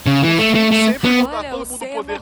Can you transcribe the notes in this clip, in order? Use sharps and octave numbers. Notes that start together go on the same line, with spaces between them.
C#3
E3
A3
A3
A3
B3